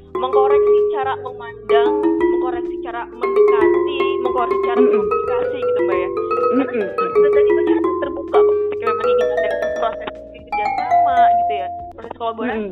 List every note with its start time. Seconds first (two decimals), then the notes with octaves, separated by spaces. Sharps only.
0.15 F#4
0.33 G#4
0.50 G#4
0.67 G#4
1.69 G#4
1.86 D#4
2.03 E4
2.21 F4
3.23 G4
3.36 G#4
3.48 G4
3.61 F4
3.74 F#4
4.00 G4
4.25 F#4
4.38 F#4
4.51 G4
4.63 G4
4.77 G#4
4.93 A4
5.11 A#4
5.28 B4
5.44 C5
5.62 B4
5.79 F4
5.92 G4
6.17 A4
6.31 A#4
6.37 B4
6.43 A#4
6.56 C5
6.81 D5
6.98 A#4
7.15 G#4
7.33 G#4
7.50 F4
7.67 E4
7.84 F#4
8.34 G#4
8.87 A#4
9.04 B4
9.21 D#5
9.37 E5
9.51 D5
9.62 D#5
9.76 D#5
10.52 G#5
10.65 G5
10.78 F#5
10.91 F5
11.17 F5